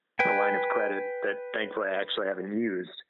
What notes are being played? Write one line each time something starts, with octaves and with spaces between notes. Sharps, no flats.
B4 G5 G#5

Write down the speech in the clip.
a line of credit that thankfully I actually haven't used.